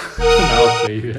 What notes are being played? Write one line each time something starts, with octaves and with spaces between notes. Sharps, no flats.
E1 A#4 F#5 D#6